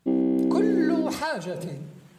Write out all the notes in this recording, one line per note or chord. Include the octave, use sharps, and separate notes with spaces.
C2